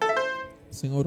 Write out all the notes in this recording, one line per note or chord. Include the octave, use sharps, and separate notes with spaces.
A4
E5
C5